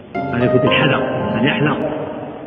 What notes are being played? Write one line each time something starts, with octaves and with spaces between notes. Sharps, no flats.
F2 C#3 G3 F5
D#5
C3 D#3 A#3 C#4 C5
A#2 F3 G#3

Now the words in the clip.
هذا يفيد الحذر أن يحذر